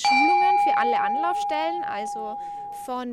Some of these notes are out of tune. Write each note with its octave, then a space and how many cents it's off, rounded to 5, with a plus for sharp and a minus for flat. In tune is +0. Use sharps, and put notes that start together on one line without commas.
G#5 -30